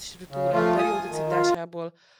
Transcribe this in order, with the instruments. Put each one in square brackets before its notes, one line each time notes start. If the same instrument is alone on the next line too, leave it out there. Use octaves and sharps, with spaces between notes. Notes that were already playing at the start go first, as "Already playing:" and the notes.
[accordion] C#3
F3 A3 F4
G#5 D#6
D#3
[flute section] F4